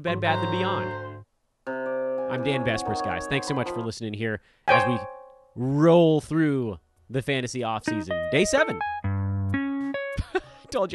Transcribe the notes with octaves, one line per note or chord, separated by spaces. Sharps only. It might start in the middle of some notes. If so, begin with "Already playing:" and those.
G#2 F#3
D2 F#3 C5 A#5 F#6
C3
D5
G#5
E3
C#5
F#4
D#3
C#5
C#5
C5
B5
F3
C5 C#5 G5 G#5
D#4
D#5
A4
G#5
G2
C#4
C#5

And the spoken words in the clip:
Bed Bath and Beyond. I'm Dan Besbris, guys. Thanks so much for listening here as we roll through the fantasy offseason. Day seven. Told